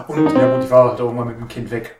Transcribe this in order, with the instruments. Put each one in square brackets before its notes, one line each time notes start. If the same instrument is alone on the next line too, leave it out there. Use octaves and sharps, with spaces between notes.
[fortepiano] D#3
D#4
C4